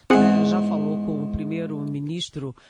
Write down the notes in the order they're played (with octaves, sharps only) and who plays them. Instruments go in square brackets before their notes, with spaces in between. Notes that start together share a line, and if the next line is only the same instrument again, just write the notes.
[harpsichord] E2 G#2 [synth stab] C4 G#4 F#5